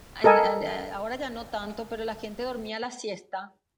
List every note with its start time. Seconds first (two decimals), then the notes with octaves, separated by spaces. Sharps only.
0.24 A4 A#4 D#5 G#5